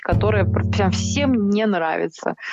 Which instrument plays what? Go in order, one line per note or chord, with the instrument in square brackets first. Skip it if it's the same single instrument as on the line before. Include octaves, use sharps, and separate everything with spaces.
[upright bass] F#2 A2